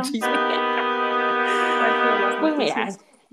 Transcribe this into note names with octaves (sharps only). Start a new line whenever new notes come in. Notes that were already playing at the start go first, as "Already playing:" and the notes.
A#3 B3 D#4 G4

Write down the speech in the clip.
al chisme. Parte de las Pues mira, noticias.